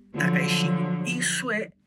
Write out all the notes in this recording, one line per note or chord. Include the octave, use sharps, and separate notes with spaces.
D3 F3 F#3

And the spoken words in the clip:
da caixinha. Isso é